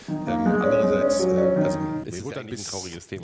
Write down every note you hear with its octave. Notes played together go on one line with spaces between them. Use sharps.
D#3
A#3
G#3
C#4
G#3
C#4
F#3
C#4
D#3